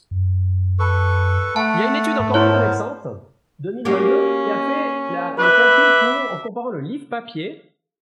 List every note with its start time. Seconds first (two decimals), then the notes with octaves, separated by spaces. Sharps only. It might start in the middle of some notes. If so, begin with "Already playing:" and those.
0.11 F#2
0.79 A4 B4 C#6
1.56 A3 F#5 A5
2.20 G#2
2.34 B3 E4 A#4 C5 C#5
3.85 A#3 C#4 F#4 G4
5.39 B4 E5 D6